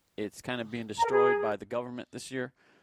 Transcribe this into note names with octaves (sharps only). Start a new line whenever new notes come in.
A#5
A#4
G#4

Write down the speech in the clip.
it's kind of being destroyed by the government this year,